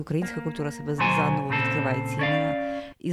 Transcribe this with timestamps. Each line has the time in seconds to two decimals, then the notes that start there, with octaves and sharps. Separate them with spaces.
0.22 A#3
0.98 D#2 B2 F#3 C5 G#5
1.50 A#2 C#3 C4 A4
2.19 C#4 D5 F5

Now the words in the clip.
українська культура себе заново відкриває ці імена. І